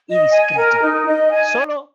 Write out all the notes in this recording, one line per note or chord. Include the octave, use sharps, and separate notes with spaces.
D#5
G#5
A#4
D#4
D#5
G#5